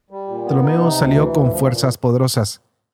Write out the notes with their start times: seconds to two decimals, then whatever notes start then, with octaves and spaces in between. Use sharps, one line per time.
0.11 G3
0.28 A#2
0.45 B3
0.63 D#4
0.80 C3
0.98 D2
1.15 E3
1.32 D2
1.50 F3
1.68 A#2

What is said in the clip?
Ptolomeo salió con fuerzas poderosas,